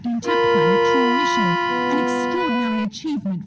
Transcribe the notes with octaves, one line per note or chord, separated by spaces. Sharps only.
F4 A#4 B5
B3
B4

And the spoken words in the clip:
interplanetary mission, an extraordinary achievement